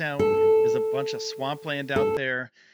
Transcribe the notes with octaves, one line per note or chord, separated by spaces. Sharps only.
A4
A4